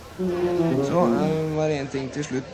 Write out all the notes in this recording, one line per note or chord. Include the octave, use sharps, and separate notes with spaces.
F#3
F3
F3
E3
C3
C#3
A#2
F#2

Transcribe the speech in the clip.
Så uh, var det én ting til slutt.